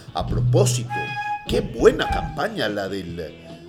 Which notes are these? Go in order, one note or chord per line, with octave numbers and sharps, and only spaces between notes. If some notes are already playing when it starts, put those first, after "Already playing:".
A#2
B2
G#5
C#3
D3
G#5
D#3 G5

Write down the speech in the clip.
A propósito, qué buena campaña la del.